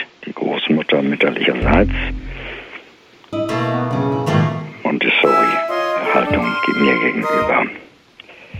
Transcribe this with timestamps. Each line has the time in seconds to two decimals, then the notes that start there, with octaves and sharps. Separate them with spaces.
1.62 F1
3.33 E4 D#5
3.49 B2 A3 A#3
3.72 B3
3.91 F#2 C#3 C#4
4.12 E4
4.26 G#2 B2 D#3 F3 A3 A#3 F4
5.23 E4 E5 G#5 E6
5.68 F4 C#5 D#5 C6
6.05 A4 G5
6.25 D4
6.43 C6 F6
7.22 A#4 D#5 C6 D#6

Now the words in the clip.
die Großmutter mütterlicherseits. Montessori-Haltung mir gegenüber.